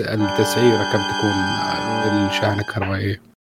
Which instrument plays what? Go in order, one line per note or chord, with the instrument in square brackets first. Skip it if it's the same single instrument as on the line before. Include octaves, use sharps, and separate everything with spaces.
[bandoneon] G3 D4 [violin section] G#5 G6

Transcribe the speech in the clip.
التسعيره كم تكون آه، مم. للشاحنه الكهربائيه